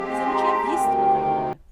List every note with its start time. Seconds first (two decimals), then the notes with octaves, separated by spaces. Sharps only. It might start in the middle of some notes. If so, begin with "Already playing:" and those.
Already playing: F3 G#3 C4 G4
0.12 G#5
0.26 C6
0.33 A#5
0.43 C6
0.54 A#5
0.66 G#5
0.75 D2 C3 D#3 G5